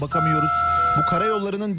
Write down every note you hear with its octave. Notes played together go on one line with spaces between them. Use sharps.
F5 E6 F6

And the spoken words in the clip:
bakamıyoruz. Bu karayollarının